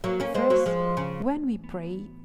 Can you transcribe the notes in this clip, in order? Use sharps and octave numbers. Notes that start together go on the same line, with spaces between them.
F#3 A#3
A#3 C#4
G#3 C4
F#3 A#3
F3 G#3
C#3